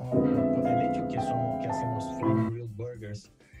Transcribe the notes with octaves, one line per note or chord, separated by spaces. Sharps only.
F2 D3 F3 G#3 B3 D#5
E5
F5
G5
A5
A1 A2 E3 B5